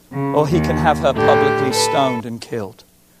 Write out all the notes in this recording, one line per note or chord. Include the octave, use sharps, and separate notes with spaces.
C#3
D#2
A2 D3 G3 G4
A4 B4